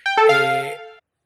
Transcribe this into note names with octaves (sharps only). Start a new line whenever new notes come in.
G5
A4
F5